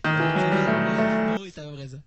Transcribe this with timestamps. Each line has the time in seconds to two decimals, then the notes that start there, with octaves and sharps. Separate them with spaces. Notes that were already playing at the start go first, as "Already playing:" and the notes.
0.04 D#3
0.20 E3
0.35 F#3
0.52 G3
0.67 A3
0.98 A3